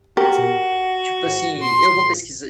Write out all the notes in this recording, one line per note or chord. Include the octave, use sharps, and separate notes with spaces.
F#4 G4 A#4
C6